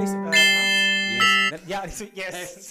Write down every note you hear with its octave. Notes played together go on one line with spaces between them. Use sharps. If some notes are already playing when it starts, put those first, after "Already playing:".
Already playing: G3
A6 C7 E7 G7
E6 B6 F7